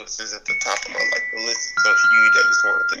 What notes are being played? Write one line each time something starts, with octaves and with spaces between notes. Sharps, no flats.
C#7
B6
F6
F6